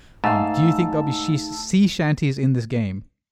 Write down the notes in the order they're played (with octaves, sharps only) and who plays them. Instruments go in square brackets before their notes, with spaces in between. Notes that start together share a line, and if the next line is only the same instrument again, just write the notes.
[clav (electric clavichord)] G#2 [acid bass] A3 [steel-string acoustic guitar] D#4 G#4 F5 [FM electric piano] A5 E6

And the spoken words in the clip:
um, do you think there'll be she- sea shanties in this game